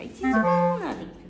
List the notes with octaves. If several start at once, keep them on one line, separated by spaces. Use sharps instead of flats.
C4
A3
F3